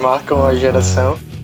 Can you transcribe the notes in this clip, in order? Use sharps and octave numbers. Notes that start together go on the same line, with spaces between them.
E2
F#2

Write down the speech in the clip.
marcam a geração.